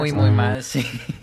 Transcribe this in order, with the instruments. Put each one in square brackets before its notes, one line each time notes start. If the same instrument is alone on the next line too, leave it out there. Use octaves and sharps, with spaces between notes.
[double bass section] G#2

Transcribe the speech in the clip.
Muy, muy mal, sí.